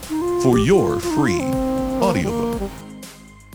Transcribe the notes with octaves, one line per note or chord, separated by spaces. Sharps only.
D#4
F4
G4
F4
F4
D#4
F4
C4
A#3
C4
G3
A#3
G3